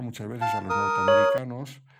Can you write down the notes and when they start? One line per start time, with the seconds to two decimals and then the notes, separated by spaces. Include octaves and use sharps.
0.41 F5 A5
0.69 A#4 D#6
1.08 C#5